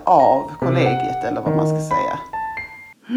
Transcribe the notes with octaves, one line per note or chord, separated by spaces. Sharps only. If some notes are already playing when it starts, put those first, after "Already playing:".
A#5
C3
F#5
D#3
B5
A5
C7